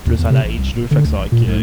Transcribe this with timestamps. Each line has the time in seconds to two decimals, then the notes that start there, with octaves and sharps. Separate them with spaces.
0.06 D#2
0.19 E2
0.30 C3
0.44 A1
0.58 C2
0.74 D1
0.91 D3
1.05 D2
1.18 A1
1.32 A#2
1.47 B1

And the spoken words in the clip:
plus à la Age 2. Fait que ça euh,